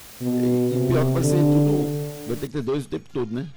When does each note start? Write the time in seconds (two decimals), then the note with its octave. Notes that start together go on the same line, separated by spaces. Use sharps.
0.22 B2
0.72 C3
1.22 D3